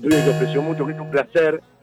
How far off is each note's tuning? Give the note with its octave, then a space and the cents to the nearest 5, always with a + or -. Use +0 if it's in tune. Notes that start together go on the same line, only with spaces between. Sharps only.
D#3 +5 F#4 -40 C#5 +0